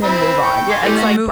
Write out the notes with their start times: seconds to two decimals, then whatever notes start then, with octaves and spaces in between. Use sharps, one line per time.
0.03 C4 E5 B5
0.42 G5 C#6
0.56 G5
0.69 G#5 C6 D6
0.82 E3 G3 A3
0.98 F#4